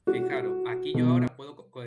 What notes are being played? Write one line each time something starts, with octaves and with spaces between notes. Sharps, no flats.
F#4
B2